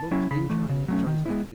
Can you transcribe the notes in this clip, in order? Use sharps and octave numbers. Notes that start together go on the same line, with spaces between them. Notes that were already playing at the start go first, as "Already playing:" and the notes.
Already playing: A5
F#3 C#4 E4
C#3 B5
E3 A3
C#3
F#3 A3 C#4
D#3
G#3 B3 E4